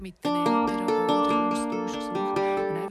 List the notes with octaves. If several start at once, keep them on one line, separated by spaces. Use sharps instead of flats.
D4
A#3
A#3
A4
D4
A#3
A#3
A4
D4
G3
G3
A4